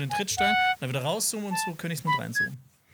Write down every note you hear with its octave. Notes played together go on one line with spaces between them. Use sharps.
G#5
F#5
A5
B5
G#6